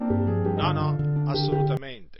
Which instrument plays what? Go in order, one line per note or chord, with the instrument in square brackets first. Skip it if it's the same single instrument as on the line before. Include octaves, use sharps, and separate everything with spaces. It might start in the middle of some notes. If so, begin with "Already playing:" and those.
Already playing: [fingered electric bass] A#3 [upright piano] C4 D4 F4
[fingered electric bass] G2 [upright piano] G4
[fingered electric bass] F3 [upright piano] G#4
[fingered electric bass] G2 [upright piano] G4
[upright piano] D#4
[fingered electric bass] D3 [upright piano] F4
[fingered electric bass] D3
D3
D4
[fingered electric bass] D3 [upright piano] G4
[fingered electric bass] D3 [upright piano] G4